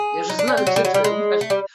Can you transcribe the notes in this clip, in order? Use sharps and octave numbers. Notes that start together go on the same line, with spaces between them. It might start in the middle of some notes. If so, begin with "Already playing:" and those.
Already playing: G#4
D#4
D4
C#4
C4
F#3
G3
F#3
G3
G#3
A3
G3